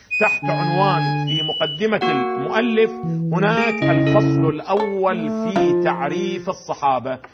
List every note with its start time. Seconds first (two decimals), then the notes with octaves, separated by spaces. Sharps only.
0.11 D#7
0.43 D3 G#5
1.27 F#7
2.01 A#3 F#4 F#5
3.03 E3
3.57 A3 G#4 D7
3.82 C#3 C#4 E4 D#5
4.07 A4
4.77 A4 C#5
5.08 A3
5.56 F3 D#4 F4 F5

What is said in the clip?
تحت عنوان في مقدمة المؤلف هناك الفصل الأول في تعريف الصحابة.